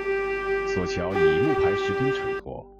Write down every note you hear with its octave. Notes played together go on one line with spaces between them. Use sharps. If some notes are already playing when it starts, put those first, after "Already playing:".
Already playing: G4
G4
G4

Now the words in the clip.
索桥以木排石墩承托，